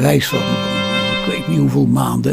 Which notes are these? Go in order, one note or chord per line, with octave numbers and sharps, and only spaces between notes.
G3 C5